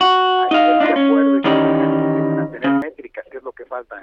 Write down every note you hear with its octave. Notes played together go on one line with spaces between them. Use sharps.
F#4
D#4 D#5 F5
D4 D#4 F4
C#4
D#3 E3 C#4 D#4 G4 D5
C#3